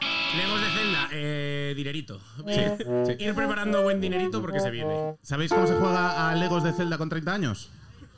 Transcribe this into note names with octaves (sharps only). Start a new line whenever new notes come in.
C#4 E4
G#3
B2
G#3
C#4
G2
D5
F2
F#4
A2
G3
D#3
F4 A4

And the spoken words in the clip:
Legos de Zelda, eh, dinerito. ir, sí. ir preparando buen dinerito porque se viene. ¿Sabéis cómo se juega a Legos de Zelda con 30 años?